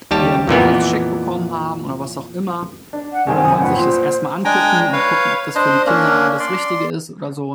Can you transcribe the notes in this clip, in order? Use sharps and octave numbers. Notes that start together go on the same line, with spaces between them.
D#2 G3 G4 A5
F2 A#2 E3 B3
D4
F#5
G2 D#3 C4 G#5
F#2 D#6
F2 A2 F4 B4 F#5
A#2 C5
G#3 D4 G5 G#5 A#5
B4 C#5 F5
D4 C5 D#5
A#3 C#4 D4
D5 C6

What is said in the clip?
ihren Gehaltscheck bekommen haben oder was auch immer. oder wollen sich das erstmal angucken und gucken, ob das für die Kinder das Richtige ist oder so.